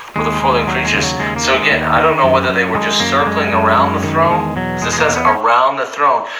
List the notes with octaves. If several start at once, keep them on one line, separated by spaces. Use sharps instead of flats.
D#2 G#3
D#2
D#2 F#3
G#3
C#3
F#3
D#2 G#3
A#3
D#3
G#3
D#2
D#3
F#2
F#2
D#3 G#3
F#2 A#3
A#3
F#2 G#3
F#2
F#2
D#3
E2 G#3
B2 F#3
E2 G#3
G#3
A#3
E2
B3
C#4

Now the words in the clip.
were the four living creatures. So again, I don't know whether they were just circling around the throne because it says around the throne.